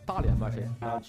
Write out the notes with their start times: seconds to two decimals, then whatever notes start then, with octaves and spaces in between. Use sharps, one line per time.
0.18 C#3
0.27 A#2
0.82 A#2